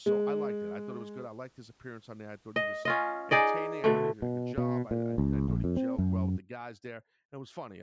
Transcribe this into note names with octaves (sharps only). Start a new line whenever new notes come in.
G#3
D#5
C#4 F4 D#5
D#4 G#4 D5 D#5
B2 D3 A3
B2
B2
A#2
C#2
A#1
F2
C4
F#2